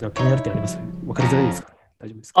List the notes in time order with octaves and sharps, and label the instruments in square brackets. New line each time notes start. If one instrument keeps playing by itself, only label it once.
[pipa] D#4 C#5 [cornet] E4
[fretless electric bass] C#3 F3 G3
[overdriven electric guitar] F2 [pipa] C3 C#4 [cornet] A#5